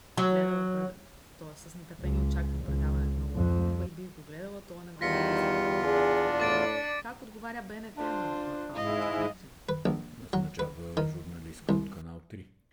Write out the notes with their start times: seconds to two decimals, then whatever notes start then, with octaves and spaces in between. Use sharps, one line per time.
0.17 F#3
2.00 C#2
2.63 C#2
3.35 F2
5.01 E2 D#3 G3 F4 A#6 B6 C#7
5.84 D4 G#4
6.40 A2 D6 A6 D7
7.97 D4 F4 C5
8.74 G#2 G#3 E4 D#5 F5
9.69 B4
9.86 A#1
10.33 F#3
10.59 B4
10.97 D#3
11.69 C2